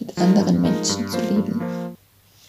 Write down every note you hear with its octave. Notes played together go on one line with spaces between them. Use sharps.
F3 G#3 D#4 A#4
G2
F3 G#3 D#4 A#4
G2
F3 A#3 F4 C5
G2
F3 A#3 F4 C5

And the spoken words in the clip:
mit anderen Menschen zu leben.